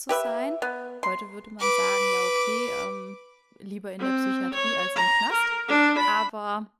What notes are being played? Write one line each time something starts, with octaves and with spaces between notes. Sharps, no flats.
G4 B4 E5
B3
C6
B4 D6
C4
C#5
A#5
A#4
D4
B5